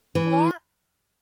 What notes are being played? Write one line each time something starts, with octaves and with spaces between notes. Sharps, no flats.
E3